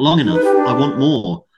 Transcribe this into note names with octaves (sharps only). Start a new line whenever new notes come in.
D#4
B4
G4
D4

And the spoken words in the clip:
long enough. I want more.